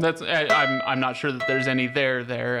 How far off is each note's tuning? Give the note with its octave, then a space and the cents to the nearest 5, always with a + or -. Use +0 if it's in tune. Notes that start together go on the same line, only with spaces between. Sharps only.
E5 +0
E5 -5